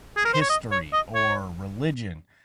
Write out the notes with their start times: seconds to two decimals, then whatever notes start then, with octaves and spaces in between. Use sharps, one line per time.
0.17 G#4
0.25 A#4
0.34 C5
0.42 C#5
0.50 D#5
0.72 C#5
0.93 D#5
1.15 C#5